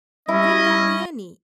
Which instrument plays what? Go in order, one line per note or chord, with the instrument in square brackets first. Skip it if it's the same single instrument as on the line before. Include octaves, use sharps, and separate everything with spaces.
[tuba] G3 [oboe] C#4 [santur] E4 [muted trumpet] D#5